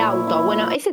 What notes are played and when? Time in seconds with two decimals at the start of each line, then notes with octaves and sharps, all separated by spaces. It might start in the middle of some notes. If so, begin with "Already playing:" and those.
Already playing: A#2 F3 A3 E4
0.27 E4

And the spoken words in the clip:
auto. Bueno, ese